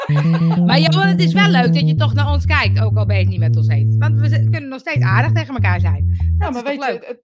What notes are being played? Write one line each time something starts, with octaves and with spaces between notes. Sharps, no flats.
D3
E3
E3
F3
E3
D#3
F3
E3
F#3
E3
F3
E3
D#3
A2
G#2
E2
F2
G2
G#2
G#2
G2
A2
A#2
A2
B2
A#2
A2
G2
F#2
F2
E2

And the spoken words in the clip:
Maar Johan, het is wel leuk dat je toch naar ons kijkt, ook al ben je het niet met ons eens. Want we kunnen nog steeds aardig tegen elkaar zijn. Dat Ja, maar weet je, leuk?